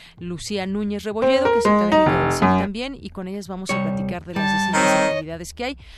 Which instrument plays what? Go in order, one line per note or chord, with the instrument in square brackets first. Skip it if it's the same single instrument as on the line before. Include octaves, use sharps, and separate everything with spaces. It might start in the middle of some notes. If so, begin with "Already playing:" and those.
[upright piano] C4
A#4
G#3
D#4
F1
F#2
[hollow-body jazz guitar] C2 G3 C#5
[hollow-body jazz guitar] G3 [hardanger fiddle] A5
[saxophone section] D#3 C4 [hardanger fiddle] C#5 D#5